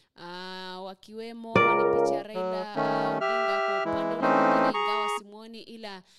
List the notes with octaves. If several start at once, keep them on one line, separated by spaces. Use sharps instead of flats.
C#2 C#3 A#4 D5
F#3
D#3 A3 C#4
G4 E5 F6
E3 G#3 E4
E3 A3 C4 C#4 D#4 C5
G#4 A#5 C#6